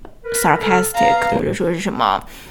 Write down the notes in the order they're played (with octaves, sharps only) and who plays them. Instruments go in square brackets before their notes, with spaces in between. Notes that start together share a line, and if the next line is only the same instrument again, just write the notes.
[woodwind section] A#4 B4
C#3 A4 F6
[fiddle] B3 A#5 [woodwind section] F5